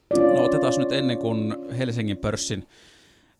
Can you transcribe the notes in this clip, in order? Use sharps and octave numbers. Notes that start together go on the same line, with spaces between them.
C#4 F4 D5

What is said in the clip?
No otetaan nyt ennen kuin Helsingin pörssin